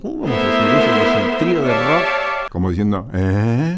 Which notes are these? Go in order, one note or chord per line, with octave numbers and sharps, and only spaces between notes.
A3 B3 E4 A#4 C5 E5
G4 C#5 D5 E5 F5 A5